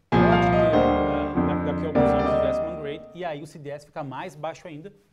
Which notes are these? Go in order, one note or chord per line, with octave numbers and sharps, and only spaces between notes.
C2 A#2 F3 G#5
F5
D#5
D2 D3 G3 A#3 C5
F2 D3 F3
D2 C3 G3 A#3 D5
D5
D#5